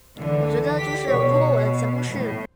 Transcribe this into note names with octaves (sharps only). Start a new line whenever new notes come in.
C#2 D3 E3
G4 B6
B2 C#5
A2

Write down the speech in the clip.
我觉得就是如果我的节目是。